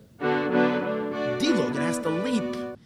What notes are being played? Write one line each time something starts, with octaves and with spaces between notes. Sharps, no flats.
D3 B3 D4 F#4 A4
D3 F#3 B3 D4 B4
D3 A3 D4
A3 D4 F#4 D5
B3 D4 F#4 B4
B3 E4 B4 D5
A3 D4 B4 D5
B3 F#4 D5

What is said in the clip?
Dilog, it has to leap,